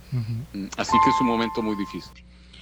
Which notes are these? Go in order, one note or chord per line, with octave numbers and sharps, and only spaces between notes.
A5 C6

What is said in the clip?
Mm, así que es un momento muy difícil.